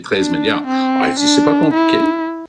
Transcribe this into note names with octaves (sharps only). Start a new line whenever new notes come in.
D4
C4
D4
E4